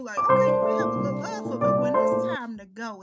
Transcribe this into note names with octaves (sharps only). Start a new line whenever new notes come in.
D6
C2 C5 C6
D4
A3
A#2
C2
D4
A3
A#2
C2 D5 D6
D4
A3 C5 C6
A#2